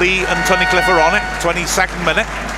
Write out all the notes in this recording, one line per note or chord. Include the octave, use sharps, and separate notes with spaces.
F#5 A#5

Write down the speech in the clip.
Lee and Tunnicliffe are on it. 22nd minute.